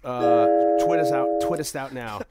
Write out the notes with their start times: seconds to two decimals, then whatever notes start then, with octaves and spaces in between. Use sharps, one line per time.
0.19 E4 G#4 D5 F5